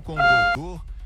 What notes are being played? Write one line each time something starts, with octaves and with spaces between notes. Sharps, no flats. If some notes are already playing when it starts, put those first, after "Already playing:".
F5